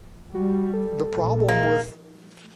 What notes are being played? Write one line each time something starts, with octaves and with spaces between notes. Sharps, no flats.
G3 F#4
A4
A#1
G#3 A#3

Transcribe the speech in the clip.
The problem with